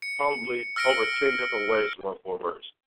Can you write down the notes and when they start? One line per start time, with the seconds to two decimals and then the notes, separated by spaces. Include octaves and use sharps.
0.02 C#7
0.76 E6 F6 A#6 C#7 D7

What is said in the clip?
probably over ten different ways to run four verts.